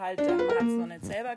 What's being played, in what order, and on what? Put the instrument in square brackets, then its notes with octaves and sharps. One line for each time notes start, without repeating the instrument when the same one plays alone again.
[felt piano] D4
F4
B4
A#4
A#3